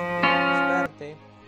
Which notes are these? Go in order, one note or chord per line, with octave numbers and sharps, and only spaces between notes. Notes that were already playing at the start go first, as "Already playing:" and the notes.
Already playing: F3
C#4 F4